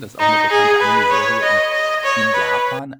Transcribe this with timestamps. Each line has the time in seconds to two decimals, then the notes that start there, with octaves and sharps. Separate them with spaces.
0.19 D#4
0.51 G#4
0.81 B4
1.11 C#5
1.42 D#5
1.73 D#5
2.04 C#5
2.34 B4